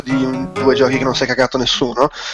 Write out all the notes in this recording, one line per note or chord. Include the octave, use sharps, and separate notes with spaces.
D#3 E3 C#4
F#3
A2 C3 E3 G#3 G#4
D#3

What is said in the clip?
di un- due giochi che non si è cagato nessuno.